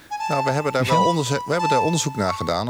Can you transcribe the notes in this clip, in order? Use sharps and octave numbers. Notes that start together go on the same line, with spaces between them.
G#5
A5
B5
A5
C#6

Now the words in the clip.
Nou, we hebben daar wel onderzoek, we hebben daar onderzoek naar gedaan.